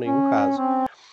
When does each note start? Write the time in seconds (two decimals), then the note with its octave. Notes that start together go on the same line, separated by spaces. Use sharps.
0.06 C#4
0.57 C4